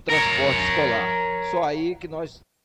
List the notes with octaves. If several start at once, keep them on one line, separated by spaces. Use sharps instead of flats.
A#4 C#5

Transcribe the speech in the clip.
transporte escolar. Só aí que nós